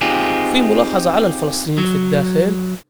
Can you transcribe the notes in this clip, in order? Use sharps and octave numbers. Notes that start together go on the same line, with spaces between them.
C4 D#4 F4 G4 G#4
F#3